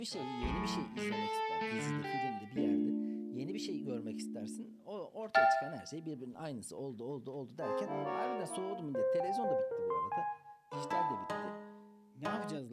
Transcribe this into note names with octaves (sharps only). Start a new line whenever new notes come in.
G#4 A4
A2 E3 F#3
G#3
A4
A3
D3
G4
A3 D4 F4
E5 G5 F6 A6
C4 G#4 C5 A5
D3 G3 A#3 E4
F#4 A#4 C#5 D5
A#3 E4
C5
G5
C5
A#4
C6
G#5
C#3 D4 B4
B3 D#4 E4 A5
G#3
G#3 B3